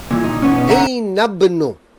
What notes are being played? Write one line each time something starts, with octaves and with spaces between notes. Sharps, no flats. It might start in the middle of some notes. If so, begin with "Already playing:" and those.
A#2 E3
D#4
B2 B3 C#4
D3 E5 F#5 A#5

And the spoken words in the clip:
Aynabnu.